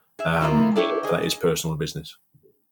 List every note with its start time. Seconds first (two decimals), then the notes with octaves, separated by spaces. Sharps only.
0.19 G#4 E5
0.40 F3 A#3 E4 F4 A#4 D#5
0.76 D4 E4 G4 C#5
1.03 G#4 D#5